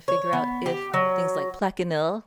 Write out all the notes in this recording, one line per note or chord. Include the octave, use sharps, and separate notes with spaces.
C#5
B3
G4
F#3